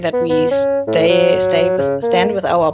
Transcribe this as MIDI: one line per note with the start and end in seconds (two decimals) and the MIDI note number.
0.13 0.24 59
0.30 0.47 59
0.51 0.80 61
0.87 1.05 45
1.09 1.75 54
1.79 1.95 49
2.03 2.32 58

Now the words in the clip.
that we stay stay with stand with our